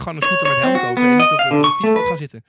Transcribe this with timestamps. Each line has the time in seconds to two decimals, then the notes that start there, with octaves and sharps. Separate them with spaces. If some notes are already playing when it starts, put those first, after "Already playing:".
0.22 C#5
0.45 C#5
0.64 C4
0.75 F#4
0.97 B3
1.20 D#5
1.39 F5
1.51 D3
1.64 C#6
1.84 A3
1.96 B4